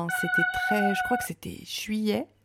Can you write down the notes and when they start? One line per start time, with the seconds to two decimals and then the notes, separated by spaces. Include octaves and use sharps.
0.09 F#5